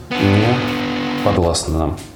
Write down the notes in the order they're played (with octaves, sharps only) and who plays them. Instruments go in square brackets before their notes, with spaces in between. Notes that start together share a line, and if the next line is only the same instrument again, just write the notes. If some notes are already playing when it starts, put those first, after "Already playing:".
[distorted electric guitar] D3 B3